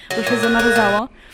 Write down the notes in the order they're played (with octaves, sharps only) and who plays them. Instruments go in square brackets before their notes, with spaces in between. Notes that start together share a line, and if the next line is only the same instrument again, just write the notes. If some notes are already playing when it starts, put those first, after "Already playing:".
[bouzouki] F#3 [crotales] A#6
[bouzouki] A#2 [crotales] G#6
[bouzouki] A#2 [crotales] F#6
[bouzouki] A#3
A#2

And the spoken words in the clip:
bo się zamarzało.